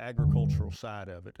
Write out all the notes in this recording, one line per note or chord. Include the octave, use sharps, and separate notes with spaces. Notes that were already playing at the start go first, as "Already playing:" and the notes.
E2 G2 D3 G3